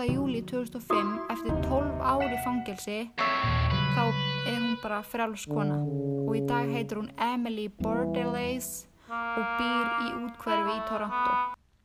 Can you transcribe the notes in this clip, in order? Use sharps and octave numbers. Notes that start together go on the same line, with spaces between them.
C3 D#3 F#3
E4 F#4 C6 D#6
F#1 D#2 C3 D#4
F#5 B6 E7
F2 A2 C#5 E5
D#2 A#2
C#3 F#3 G3 B4
D3
C#3
E2 E3 G3 B3
A#3
E4
A3
B3